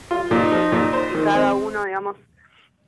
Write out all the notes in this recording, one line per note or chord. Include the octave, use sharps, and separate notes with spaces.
F4
A#2 D#4
F3
A#2
C5
D#3
C4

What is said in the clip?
que cada uno digamos